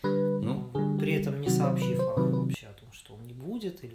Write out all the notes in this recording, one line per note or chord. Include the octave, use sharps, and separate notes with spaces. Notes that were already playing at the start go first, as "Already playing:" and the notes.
D3 G3 B4
D3 G3 G#4
G4
C3 D#3 F#3 F#4
C5
B4
C5
C3 D#3 F#3 B4
B4